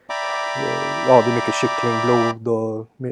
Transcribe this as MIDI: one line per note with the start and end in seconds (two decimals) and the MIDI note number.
0.10 2.31 74
0.10 2.31 76
0.10 2.31 79
0.10 2.31 82
0.10 2.31 83
0.10 2.31 86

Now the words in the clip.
eh, ja det är mycket kycklingblod och